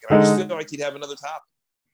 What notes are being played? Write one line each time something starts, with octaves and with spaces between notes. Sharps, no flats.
D3 G#3 D#4